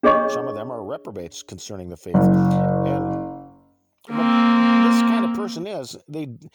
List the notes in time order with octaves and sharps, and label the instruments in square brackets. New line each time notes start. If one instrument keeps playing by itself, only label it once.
[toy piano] D4 G#4 C#5 D#5 C#6
[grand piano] F#1
[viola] A#3 C4